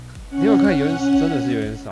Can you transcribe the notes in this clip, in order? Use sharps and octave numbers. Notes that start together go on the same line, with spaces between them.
C#4 F#5